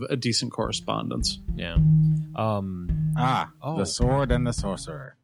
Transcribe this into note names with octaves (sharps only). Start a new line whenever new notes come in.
F3
G3
F3
D#3
D#3
C#3
D#3
C#3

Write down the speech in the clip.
uh, decent correspondents. Yeah. Um. Ah, Oh. the sword and the sorcerer.